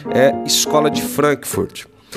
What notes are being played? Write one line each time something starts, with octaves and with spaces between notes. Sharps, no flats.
A#3 G#4 F5
A#3 G#4 F5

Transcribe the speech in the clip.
é Escola de Frankfurt.